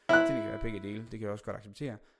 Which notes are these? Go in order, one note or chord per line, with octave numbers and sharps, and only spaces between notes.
E4 F#6